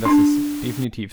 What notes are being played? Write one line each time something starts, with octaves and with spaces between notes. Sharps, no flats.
D4